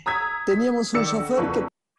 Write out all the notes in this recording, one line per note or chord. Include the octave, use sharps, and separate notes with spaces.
A#5 D#6 E6 G#6 B6
B6
D#3 D5 E6 C#7
D2
F#1 E2 F3 B4 C#6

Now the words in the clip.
Teníamos un chofer que,